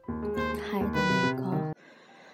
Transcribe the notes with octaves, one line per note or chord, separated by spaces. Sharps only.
D#2
G#3
D#2 C5
G#3
G#3
D#2
D#3 B4
C3
C3
C3
D#3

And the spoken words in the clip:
开的那个，